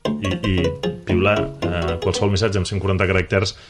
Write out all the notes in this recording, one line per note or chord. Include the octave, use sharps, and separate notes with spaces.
D2 C5
C#5
F3
C5
C#3
B4
F3 G#4
D2
C#3 E4
E2 F4
F#4
B3
G#4
B3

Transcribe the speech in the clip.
i, i piular eh, qualsevol missatge amb 140 caràcters